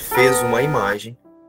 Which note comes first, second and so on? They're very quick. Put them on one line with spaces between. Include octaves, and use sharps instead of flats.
A4 A#4 B3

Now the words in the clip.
fez uma imagem